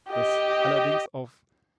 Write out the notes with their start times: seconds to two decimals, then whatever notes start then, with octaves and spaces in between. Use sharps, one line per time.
0.11 G4 D#5